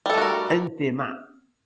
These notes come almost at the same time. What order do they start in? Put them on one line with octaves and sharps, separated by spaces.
G3 A4 A3 F#4 A#4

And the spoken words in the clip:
أنت مع